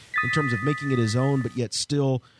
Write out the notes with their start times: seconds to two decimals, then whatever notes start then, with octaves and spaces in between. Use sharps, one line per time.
0.14 D#6 A6 B6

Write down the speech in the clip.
in terms of making it his own but yet still